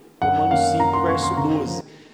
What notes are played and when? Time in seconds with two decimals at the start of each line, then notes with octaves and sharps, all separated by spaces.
0.22 F#2 F#5
0.51 D#3 A#3 C#4 F5
0.80 F#2 A#5
0.93 C6
1.09 D#3 A#3 C#4 C#6
1.23 C6
1.37 C#3 A#5
1.66 F3